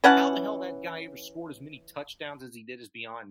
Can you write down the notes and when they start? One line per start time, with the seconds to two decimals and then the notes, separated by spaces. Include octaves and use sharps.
0.04 E3 C#4 F#5 A5